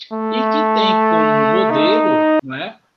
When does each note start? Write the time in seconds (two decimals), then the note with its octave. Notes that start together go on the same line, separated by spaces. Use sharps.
0.13 A3
1.71 D#4